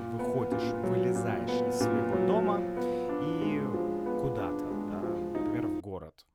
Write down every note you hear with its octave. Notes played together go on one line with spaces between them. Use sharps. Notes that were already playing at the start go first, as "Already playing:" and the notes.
Already playing: A#2
B3
A#2
F#3
A#2
B3
A#2
F#3
F3
B3
D4
G#3
F3
B3
D4
G#3
F3
D#4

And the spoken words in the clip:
выходишь, вылезаешь из своего дома и куда-то, да, например, в город.